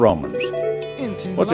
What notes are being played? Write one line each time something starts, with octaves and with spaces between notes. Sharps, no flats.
F#4
B4
F#4
E5
A4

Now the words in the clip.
Romans. What's